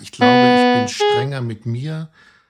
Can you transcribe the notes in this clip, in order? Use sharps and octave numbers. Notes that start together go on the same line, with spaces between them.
B3
G#4